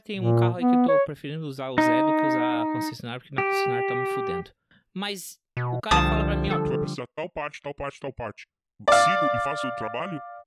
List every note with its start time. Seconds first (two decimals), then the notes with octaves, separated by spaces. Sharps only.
0.17 A#2
0.60 B3
0.88 C#5
1.78 D#4
3.38 G4
5.57 B2
5.91 C2 D3 F3 G3 A5 D#6
6.51 A4
8.88 D5 F5